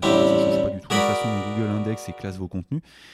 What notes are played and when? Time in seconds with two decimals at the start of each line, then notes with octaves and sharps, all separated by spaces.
0.02 A1 D3 G3 C4 D4 E4
0.90 F#4 G#4 A#4 D5 B5